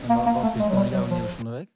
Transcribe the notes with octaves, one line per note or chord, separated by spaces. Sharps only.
A#3
A#3
A3
G#3
F#3
G3
F#3
F3